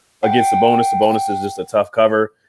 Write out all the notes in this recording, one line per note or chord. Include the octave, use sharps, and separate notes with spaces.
F#5 G5